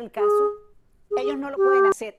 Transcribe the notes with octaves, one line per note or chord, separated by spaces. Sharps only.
G#4
G#4
G#4
G4